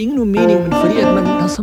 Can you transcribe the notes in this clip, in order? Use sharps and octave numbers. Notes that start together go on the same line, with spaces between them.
F3
D4
D#4
C4
D4
D4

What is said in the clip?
ingen nogen mening, men fordi at man havde så